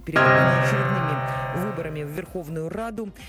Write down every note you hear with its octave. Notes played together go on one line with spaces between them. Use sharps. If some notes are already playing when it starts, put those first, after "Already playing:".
G1 C3 D#5 F6 G#6